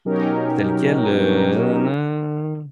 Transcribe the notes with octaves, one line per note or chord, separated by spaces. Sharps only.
B2 F#3 C#4 D#4 G4 A#4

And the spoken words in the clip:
C'était lequel? euh.